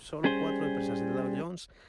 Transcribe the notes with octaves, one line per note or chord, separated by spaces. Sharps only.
G3 C#4 G#4 C5